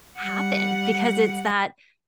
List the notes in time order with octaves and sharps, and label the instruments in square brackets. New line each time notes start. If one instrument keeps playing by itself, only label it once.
[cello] G3 F#5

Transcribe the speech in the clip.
happen because it's that